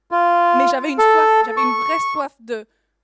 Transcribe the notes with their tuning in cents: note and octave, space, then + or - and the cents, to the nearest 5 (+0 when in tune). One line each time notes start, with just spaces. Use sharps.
F4 -10
A4 -5
C#6 -10